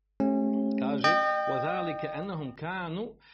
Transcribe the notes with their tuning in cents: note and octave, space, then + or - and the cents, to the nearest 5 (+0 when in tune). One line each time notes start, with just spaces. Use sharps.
A3 -25 C#4 -30 G4 +0
D#5 -35 G5 +0